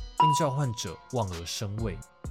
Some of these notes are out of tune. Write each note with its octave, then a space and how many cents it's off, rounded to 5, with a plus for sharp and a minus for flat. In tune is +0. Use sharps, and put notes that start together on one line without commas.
B5 -10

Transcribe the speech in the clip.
令召唤者望而生畏。